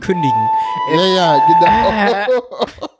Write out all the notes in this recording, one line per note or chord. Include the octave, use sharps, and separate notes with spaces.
A5
B5
A5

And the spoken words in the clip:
kündigen. Äh, ja, ja, genau.